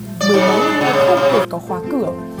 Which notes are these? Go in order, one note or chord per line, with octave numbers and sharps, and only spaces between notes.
D5
G#2
G#3
D4
C#3
C3
C3
B2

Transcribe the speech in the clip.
mười mấy năm nay không hề có khóa cửa.